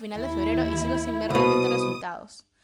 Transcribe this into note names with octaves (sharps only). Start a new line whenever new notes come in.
D#2 E4
C2 B2 D#6